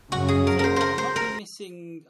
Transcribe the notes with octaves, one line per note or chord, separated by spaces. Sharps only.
F#2 C#3 F#3 F#4
G#4
A#4
A#4 C5
A#4 C5
C5
A#4